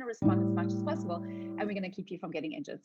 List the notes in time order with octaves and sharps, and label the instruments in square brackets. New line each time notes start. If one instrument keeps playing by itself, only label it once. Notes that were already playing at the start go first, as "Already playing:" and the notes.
[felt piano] A2 G3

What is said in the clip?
to respond as much as possible and we're going to keep you from getting injured.